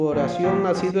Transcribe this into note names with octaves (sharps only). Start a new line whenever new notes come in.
A#1 A#2 F3
F4
A#1 A#2 F3 G4
F3 G#4